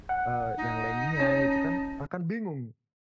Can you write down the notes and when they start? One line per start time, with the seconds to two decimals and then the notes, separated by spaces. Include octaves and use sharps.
0.09 F#5
0.57 D#4
1.20 C#4 A5